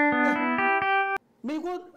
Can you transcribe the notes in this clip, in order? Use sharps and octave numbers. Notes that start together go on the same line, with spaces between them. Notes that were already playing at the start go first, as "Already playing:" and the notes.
Already playing: D4
B3
E4
G4
G4